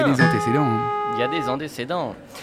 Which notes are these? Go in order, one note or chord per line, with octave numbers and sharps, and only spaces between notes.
E3 G#4 G#6 A6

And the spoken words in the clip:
Il y a des antécédents. hein. Il y a des antécédents.